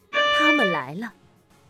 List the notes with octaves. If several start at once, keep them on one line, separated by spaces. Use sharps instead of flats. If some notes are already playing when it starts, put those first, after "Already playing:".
D5 D6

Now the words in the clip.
他们来了。